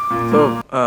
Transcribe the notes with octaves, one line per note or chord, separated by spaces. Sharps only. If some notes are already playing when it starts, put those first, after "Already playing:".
Already playing: D6
A#2
A#3